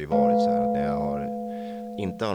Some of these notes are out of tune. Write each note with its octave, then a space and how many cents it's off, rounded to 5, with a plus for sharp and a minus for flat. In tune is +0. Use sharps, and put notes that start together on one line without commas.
A3 -40 B4 +0 F5 +0